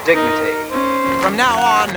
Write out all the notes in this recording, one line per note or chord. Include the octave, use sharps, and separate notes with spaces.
D#4 A#4
C#4 C5
F#5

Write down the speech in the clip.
dignity. From now on,